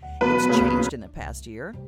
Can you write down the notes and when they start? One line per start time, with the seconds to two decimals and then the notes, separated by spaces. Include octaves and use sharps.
0.21 B2 F#3 B3 B4
0.49 C#3 F#3 A#3